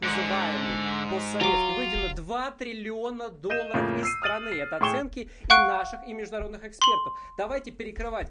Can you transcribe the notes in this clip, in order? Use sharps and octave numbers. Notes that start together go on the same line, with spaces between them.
G#2 D3
F#3 F4 D6
D#5 G6 D#7 E7
F2 A2 C#3 A#3 F4
E6 C7 D#7
D#6 F6 A6 D#7 F#7
C7
A2 G#4 G5 C#6 E7 G7
F5 F#5 C#6 F#6 D7
C6 F#7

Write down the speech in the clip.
называемый постсоветский, выведено 2 триллиона долларов из страны. Это оценки и наших, и международных экспертов. Давайте перекрывать